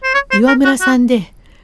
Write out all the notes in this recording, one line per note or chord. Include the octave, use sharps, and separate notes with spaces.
C5
C#5
C5
A#4
F#4
F#4